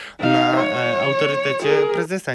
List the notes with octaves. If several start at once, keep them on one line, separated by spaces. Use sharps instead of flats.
D#4 F5
C#5
G#4 A#4